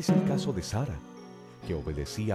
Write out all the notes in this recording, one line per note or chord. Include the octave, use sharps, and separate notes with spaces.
D#3 F#3 G3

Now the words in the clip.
es el caso de Sara, que obedecía